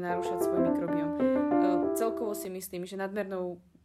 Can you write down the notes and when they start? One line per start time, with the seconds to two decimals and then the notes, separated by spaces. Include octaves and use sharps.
0.09 F4 A4
0.25 F4 A4
0.41 E4 G4
0.57 C4 E4
0.67 D4
0.88 D4
1.20 C4
1.36 D4
1.51 D4 F4
1.82 E4 G4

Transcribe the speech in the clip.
narúšať svoj mikrobiom. E, celkovo si myslím, že nadmernou